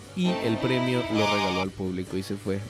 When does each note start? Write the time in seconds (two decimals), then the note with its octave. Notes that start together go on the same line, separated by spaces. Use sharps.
0.24 A3 C4 D#4 A5
0.55 D#4 E4
1.12 D#5 F#5 G#5 A#5 C6 D6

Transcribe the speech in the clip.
Y el premio lo regaló al público y se fue.